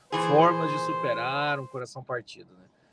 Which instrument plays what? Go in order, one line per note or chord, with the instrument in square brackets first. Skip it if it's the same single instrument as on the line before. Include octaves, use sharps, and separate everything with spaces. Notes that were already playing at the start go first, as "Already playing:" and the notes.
[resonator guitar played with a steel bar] A#2 E3 G#4 [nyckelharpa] C5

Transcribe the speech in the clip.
formas de superar um coração partido, né?